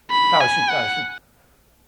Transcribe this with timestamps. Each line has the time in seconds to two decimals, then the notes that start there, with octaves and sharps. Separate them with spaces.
0.11 B5
0.40 G#5
0.70 F#5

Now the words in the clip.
不好死不好死，